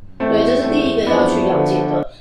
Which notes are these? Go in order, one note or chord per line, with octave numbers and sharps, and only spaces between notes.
E2 A3 C4
E2 A3 C4
F3 B3 D4
D3